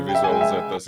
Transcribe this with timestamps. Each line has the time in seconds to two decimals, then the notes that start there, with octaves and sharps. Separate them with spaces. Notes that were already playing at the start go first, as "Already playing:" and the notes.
Already playing: C#3
0.09 G5
0.15 E5
0.24 G#5
0.29 G#3 G5
0.41 E5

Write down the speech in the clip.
vizualizēt tās